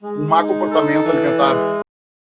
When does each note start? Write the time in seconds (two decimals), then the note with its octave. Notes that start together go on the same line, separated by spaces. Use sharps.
0.03 G#3
0.37 D#4
0.72 A4
1.05 E3
1.40 G#3